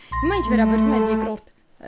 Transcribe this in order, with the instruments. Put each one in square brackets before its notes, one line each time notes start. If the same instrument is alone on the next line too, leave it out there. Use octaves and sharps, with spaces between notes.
[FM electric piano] A#1 C6 A#6
[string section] A3